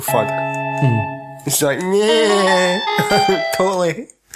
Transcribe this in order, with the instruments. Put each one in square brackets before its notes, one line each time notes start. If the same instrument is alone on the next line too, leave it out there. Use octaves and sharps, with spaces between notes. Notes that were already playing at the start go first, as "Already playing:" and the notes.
[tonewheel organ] C#3 A5 [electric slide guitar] E5 [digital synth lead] G#5
[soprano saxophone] D#4
F#4
A5
G#4
G5
E5